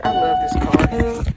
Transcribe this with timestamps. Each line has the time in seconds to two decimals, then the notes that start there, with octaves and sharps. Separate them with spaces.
0.05 F#5
0.91 A#3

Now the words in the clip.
I love this car.